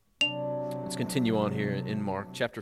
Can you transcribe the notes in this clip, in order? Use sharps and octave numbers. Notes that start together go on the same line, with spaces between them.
C3 F#3 D4 F7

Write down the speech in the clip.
Let's continue on here in Mark chapter